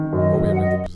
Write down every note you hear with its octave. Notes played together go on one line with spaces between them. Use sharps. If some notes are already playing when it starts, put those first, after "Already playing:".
Already playing: D#3
F#2 D#5
F#2
D#5
F#2 F#5
D#5